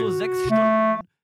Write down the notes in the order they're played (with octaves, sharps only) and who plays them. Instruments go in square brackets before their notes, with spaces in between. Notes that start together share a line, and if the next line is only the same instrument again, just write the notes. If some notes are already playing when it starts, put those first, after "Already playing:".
Already playing: [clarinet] F#4
A3